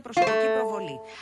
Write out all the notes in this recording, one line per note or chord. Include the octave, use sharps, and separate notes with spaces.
F4
C5
A3